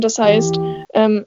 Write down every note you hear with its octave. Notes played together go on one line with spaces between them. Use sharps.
D#2 E3 G4